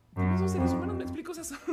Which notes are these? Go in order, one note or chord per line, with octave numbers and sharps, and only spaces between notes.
F#2
F2